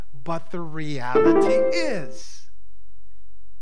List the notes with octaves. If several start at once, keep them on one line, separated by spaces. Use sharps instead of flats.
A4
E4
G4
C5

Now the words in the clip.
but the reality is